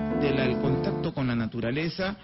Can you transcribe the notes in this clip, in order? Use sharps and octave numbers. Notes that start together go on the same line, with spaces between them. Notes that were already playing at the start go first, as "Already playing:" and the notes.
Already playing: D2 A3
D3 F3 A3 B3
D2
D3 F3 A3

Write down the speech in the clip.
del contacto con la naturaleza